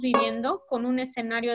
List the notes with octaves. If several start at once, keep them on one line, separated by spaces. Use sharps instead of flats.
C#5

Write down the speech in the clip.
viviendo con un escenario